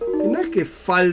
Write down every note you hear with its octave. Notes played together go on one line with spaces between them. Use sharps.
A#4
F#4
D#4
D5
E4